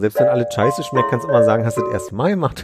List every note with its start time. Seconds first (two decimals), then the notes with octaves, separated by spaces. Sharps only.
0.15 A4 C5 D5 F5 G5
0.61 F5 C6
0.95 E4 G#4 A4 C#5 E5 C6
1.29 C#5 D5
1.77 F#4 A4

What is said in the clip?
Selbst wenn alles scheiße schmeckt, kannst du immer sagen, hast du das erste Mal gemacht,